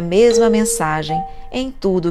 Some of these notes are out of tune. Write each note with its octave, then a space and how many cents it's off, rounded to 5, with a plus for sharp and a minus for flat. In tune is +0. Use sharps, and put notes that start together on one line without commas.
A#4 -10
G5 -20